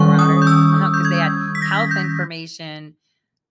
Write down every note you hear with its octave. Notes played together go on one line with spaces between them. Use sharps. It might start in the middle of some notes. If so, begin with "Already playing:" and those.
Already playing: D#3 G3 C#4 C#6
D#6
G6
E6
G6
G#6
B6
A#6
G6